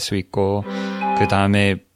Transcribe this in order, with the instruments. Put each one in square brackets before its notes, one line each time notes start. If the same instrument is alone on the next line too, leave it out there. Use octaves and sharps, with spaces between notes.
[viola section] G3 C4 B4
[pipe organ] G#5